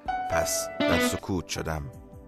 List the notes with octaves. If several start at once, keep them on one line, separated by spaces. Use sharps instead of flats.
F#5
E5
D4 E5
B3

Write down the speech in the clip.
پس در سکوت شدم.